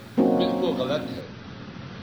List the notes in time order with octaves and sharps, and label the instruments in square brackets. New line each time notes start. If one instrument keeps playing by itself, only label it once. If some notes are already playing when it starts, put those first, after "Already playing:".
[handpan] F#3 A#3 C4 C#4 D#4 F#4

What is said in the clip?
وہ بالکل غلط ہے۔